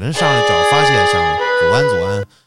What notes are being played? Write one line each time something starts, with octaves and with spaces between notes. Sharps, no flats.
G#4 D5
B4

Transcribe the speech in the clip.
人上来找发泄，想阻安阻安